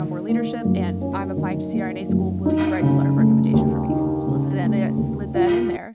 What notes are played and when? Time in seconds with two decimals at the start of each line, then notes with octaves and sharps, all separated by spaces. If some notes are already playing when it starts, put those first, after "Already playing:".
Already playing: D#3
0.29 A#3
0.65 F#2
1.01 C#4
1.37 D#3
1.73 A#3
2.09 F#2
2.46 D#4
2.82 C#3
3.17 A3
3.54 D#2
3.89 D#4
4.26 C#3
4.62 A3
4.98 D#2
5.34 F4